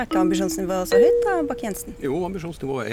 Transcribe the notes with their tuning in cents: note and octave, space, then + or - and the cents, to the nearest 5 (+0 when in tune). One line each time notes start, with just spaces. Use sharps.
E4 -45
A#4 +40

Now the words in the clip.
er ikke ambisjonsnivået så høyt da, Bakke-Jensen? Jo, ambisjonsnivået